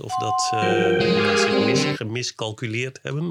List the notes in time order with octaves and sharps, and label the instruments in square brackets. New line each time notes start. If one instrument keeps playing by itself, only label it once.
[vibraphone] F#5 C6
[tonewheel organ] F3 F#3 G5 [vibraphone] A#4
[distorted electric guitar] G#3
[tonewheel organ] G4 F5 G#5
G3 C4
[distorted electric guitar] D3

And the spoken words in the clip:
Of dat ze ja, zich mis, gemiscalculeerd hebben.